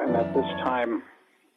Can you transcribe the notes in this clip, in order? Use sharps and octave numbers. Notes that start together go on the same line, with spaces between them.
F#2 E3 B3 D5
E5
A5
C#5